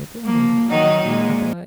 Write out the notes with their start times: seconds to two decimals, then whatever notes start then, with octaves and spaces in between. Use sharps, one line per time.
0.25 F3 A#3
0.68 D#3 F#3 D#4
1.05 A#2 G#3